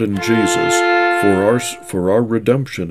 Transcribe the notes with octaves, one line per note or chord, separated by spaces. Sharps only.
F4 A4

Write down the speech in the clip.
and Jesus for our, for our redemption